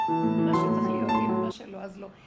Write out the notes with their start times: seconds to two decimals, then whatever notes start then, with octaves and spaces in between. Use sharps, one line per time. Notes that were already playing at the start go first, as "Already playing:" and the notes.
Already playing: A5
0.08 E3
0.23 A2
0.38 E3
0.53 F#3 C6
0.69 A2
0.84 F#3
0.99 A2
1.09 A5
1.14 A2 C6
1.29 F#3